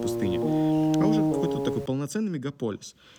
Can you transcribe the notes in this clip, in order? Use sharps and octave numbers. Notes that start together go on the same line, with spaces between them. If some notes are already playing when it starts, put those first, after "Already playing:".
Already playing: A#2
D#3
C#3